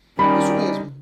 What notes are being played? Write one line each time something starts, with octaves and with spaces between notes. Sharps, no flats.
D#3 G3 C#4 D#4 D5 B5